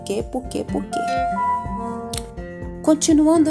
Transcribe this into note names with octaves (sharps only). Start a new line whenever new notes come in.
F5
B5
A#3